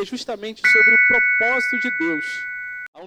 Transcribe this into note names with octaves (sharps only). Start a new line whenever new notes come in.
F#6 B6 C#7